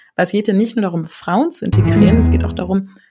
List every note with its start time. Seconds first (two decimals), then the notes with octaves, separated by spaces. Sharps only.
1.73 G#2
1.85 E3
1.96 G#3
2.08 E2